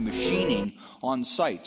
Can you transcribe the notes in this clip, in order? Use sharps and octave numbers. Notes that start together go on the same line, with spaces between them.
F2 F#4
B4
F3 A#4
C#5
B4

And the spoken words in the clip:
machining on site.